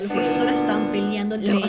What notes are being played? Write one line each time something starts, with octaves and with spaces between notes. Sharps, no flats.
D2 A#2 B3 D4